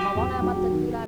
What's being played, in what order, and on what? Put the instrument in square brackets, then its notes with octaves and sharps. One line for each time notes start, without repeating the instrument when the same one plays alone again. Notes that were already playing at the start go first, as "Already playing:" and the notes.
Already playing: [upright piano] F#3 [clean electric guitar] G4
[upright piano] E2
F#3
D#3